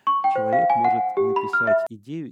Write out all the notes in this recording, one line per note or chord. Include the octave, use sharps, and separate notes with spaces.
C#6
G5
C5
F5
G#5
F#5
G4
B5
F6
E5